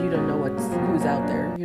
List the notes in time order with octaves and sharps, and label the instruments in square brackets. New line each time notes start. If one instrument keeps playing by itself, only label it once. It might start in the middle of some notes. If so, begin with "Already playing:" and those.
Already playing: [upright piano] B2 C#4
[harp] G#2 [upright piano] B2
[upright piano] B2
[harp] G2 [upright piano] A#3
[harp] F2
[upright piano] B2
[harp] F#2
[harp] F#2 [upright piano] A#3
[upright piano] D4